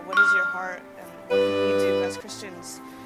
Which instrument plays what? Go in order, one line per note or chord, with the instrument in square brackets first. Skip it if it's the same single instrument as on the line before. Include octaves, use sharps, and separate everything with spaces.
[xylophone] C#6 F6
[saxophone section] G2 B4